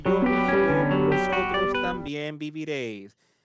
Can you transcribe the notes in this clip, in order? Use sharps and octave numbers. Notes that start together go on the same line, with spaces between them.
F#3 G3
B3 G4
G3 C#4
D3
F#3
G4
F#4
D5
B4